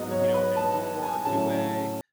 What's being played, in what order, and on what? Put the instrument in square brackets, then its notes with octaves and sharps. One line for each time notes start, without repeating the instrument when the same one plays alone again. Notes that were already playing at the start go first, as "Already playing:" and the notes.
Already playing: [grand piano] G#2 F#3 B3 D#5
C#5
B4
A5
G#5
A2 F#3 A3 C#4 A5